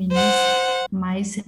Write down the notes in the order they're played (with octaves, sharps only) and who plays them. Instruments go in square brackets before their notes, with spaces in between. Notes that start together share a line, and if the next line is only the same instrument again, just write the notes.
[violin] C5 F#5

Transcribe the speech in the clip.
início, mas